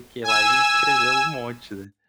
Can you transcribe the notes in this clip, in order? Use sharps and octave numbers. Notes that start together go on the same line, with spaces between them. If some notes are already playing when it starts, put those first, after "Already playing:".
G#5 E6